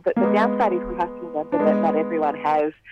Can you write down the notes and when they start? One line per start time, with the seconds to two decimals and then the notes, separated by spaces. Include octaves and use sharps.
0.17 A#3
0.23 G#3 B3
1.52 D4
1.59 G#3 B3